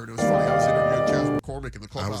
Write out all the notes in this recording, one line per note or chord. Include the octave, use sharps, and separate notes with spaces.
D#2 D#3 G3 D5 F5
D#5 G5
D5 F5
D#5
D5
D5
D2 D3 G3